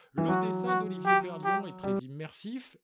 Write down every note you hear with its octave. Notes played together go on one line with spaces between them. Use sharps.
E3
F#3 F#4
F#4
G4
G4
G3